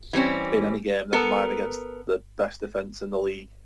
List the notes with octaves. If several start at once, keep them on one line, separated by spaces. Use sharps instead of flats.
E3 G3 C4 C#4
B3 A4 A#4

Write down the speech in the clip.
in any game. Never mind against the best defence in the league.